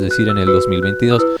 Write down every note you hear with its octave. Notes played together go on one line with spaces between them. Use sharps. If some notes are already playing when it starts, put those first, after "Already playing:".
Already playing: F#4 B4
F#6
E6
F#4 B4 E6
F#6
D#6
E4 B4 E6